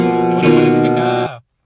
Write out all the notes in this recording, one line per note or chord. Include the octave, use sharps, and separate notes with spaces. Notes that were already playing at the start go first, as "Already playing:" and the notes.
Already playing: B2 F3 A#3 F4
B2 D#3 A#3 F4